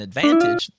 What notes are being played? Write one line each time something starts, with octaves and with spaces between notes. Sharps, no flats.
D4
E4
F4